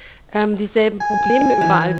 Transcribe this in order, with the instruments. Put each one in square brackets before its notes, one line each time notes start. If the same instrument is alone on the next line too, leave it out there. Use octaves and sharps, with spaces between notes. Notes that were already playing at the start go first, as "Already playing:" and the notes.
[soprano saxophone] G#5
[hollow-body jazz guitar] E3